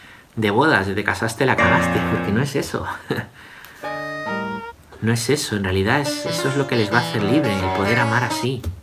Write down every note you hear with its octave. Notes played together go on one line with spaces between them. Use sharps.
F2 A#2 C#5 D5 A#6 C7
D3 D5 D#5 G#5
A2 G3 A#4
D4
E3
F4
G3
E3
E2
C#4
F#2
G3
C#4
D#4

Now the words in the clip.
de bodas, de te casaste, la cagaste, porque no es eso. No es eso, en realidad es, eso es lo que les va a hacer libre, el poder amar así